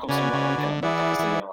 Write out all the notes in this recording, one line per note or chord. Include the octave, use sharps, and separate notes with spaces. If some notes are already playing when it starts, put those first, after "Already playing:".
C#3 F#4 B4 D5 G#5
C#3
D3
E3 E4 G#4 D5 F#5
E3